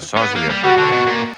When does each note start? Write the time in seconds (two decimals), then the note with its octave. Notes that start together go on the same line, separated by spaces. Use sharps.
0.16 C#4
0.21 B3
0.35 A#3
0.50 G3
0.63 G3 F#4
0.78 D3
0.92 B2
1.06 A#2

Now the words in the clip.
sosia di Ercole Colombo.